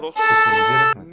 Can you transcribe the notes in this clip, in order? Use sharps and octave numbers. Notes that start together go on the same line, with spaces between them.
A4
A4